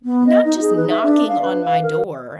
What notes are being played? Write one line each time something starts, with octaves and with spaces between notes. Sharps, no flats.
B3
D#5
D#4
G#4
B4
E5
D4
F5
B4
F5
A#4